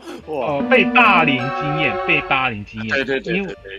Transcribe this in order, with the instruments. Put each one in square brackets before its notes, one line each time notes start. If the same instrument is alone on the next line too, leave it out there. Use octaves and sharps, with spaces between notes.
[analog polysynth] A#3 [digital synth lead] B3 [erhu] D5
[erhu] F#4 [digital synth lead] C#5 [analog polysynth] G5 E6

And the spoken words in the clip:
呃，被霸凌经验，被霸凌经验，对对对对